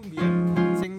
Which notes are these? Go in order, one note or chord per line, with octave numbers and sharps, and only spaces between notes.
F3 G#3 C#4 F4
F3 G#3 C#4 F4